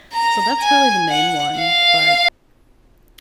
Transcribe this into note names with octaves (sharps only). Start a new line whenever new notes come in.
A#5
G#5
F#5
F5